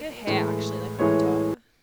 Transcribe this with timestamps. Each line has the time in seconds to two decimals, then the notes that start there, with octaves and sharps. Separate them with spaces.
0.27 A2 E3 G#3
0.99 A2 E3 G#3 C#5